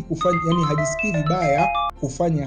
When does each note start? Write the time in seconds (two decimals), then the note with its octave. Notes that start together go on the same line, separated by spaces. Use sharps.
0.21 D#6
0.33 C7
0.52 C6
0.63 E6
0.78 E5
0.99 E7
1.14 D5
1.26 E6
1.42 F5
1.58 G#5
1.75 D6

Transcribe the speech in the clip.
kufanya, yani hajisikii vibaya kufanya